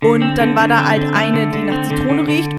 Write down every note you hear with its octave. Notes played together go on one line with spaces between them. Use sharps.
D3
C4
D3
D3
C4
D3
A3
D3
D3
C4
D3
D3
D3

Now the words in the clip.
Und dann war da halt eine, die nach Zitrone riecht